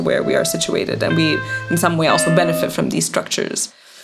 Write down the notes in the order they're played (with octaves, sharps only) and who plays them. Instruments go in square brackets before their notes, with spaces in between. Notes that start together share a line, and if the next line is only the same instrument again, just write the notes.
[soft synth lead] E5
A2
[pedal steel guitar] C5
[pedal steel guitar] C4 C#4 A5 [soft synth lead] D#5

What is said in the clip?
where we are situated, and we, in some way, also benefit from these structures.